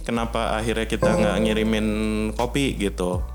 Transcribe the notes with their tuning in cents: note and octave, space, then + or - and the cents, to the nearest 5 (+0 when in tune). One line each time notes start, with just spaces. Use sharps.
F3 +0 G#3 +0 C5 +0